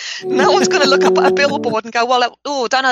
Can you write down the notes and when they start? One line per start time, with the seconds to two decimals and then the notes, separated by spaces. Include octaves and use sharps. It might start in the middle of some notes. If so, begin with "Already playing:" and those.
0.21 D3 F#3 A3 C4 F#4
0.79 F#3 A#3 F#4
1.38 A2 A3 D4